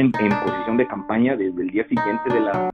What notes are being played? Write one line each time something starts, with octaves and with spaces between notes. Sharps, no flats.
D#4
D4
D4
D#4
D4
F#3